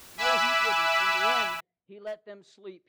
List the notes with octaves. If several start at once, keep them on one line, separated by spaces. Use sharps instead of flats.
E5 G#5 B5 D6 E6 F#6